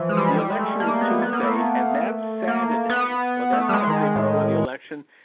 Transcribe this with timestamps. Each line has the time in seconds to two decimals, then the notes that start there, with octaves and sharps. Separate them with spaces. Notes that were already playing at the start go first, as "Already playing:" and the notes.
Already playing: E3 F3
0.09 G#3
0.17 G3
0.38 G3
0.50 G#3
0.59 A3
0.80 A#3
1.01 B3
1.22 B3
1.33 A#3
1.43 A3
2.48 A#3
2.90 B3
3.53 A3
3.69 G3
3.73 G#3
3.87 D#3
4.16 A2